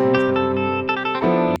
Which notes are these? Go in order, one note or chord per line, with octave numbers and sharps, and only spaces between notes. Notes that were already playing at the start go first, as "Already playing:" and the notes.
Already playing: C3 G3 C4
G4
A4
A4
A4
G4
A4
C4
F3 B3 D4 E4 A4